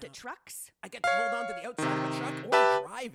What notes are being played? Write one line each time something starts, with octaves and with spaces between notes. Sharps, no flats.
C#5 F5
C3 D#3
G4 B4 E5 A5